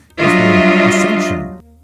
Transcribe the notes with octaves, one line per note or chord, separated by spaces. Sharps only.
F#3 G3 D4 F4 D#5 E5